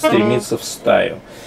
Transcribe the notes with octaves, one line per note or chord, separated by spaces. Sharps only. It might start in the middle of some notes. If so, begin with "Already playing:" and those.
D#4
A#3
G3
G#3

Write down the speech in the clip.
стремится в стаю.